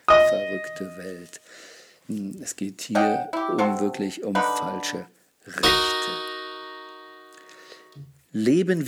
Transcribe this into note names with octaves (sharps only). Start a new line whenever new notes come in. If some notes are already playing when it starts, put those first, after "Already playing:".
D#5 D#6
C#4 D#5 F#5 G5
E4 G4
C3 C4 F#4 A4
D3 D4 D#4 B4
D#4 F#4 A#4